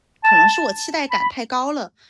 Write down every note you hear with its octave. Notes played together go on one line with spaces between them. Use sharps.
A5
B5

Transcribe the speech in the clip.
可能是我期待感太高了。